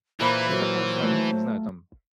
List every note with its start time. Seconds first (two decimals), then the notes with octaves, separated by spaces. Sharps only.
0.20 A#2 E3 A#4 C5 E5 B5
0.49 F#3 F4 A#4 C5
1.03 A3